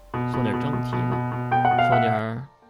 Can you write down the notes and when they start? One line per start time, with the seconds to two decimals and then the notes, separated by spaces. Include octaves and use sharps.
0.14 B2
0.34 B2
0.53 B2
0.73 B2
0.93 B2
1.12 B2
1.32 B2
1.51 B2 G5
1.65 F#5
1.71 B2
1.78 F5
1.91 B2 E5 F#5